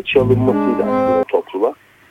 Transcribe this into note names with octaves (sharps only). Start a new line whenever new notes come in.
A1
G#3 D4
C4